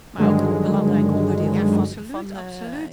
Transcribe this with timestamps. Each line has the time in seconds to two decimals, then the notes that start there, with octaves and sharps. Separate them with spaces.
0.18 G2 D3 D#3 F#3 G#3